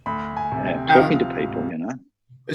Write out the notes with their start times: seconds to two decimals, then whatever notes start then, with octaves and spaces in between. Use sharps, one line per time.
0.06 D2 B5
0.37 G#5
0.52 C3
0.67 G5
0.92 G5
0.97 F3 F5
1.44 G#2